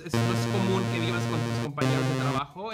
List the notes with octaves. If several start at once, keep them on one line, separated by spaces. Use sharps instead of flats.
A#2
C3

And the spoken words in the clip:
es- no es común que vivas con tus compañeros de trabajo.